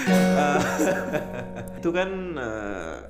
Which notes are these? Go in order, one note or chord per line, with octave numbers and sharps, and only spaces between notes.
F#3 A#3 C#5